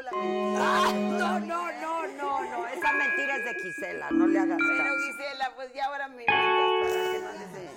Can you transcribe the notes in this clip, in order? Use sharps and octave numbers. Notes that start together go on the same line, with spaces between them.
G#3 F#4 D#5 F#5 C6
A5
C6 C#6 F6 G#6 D7 D#7
B3 D4 E4
F6 D7
F#4 A4 G#5